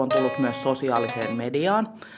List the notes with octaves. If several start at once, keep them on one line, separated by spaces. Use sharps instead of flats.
D#4
C#4
C#4
B3
C#4